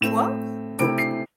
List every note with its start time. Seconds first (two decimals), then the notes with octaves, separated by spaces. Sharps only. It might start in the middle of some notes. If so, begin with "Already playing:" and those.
0.01 A2 A3 C4 E7
0.79 C3 A3 C4 E4 D7
0.98 C7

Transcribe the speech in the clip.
toi. Donc,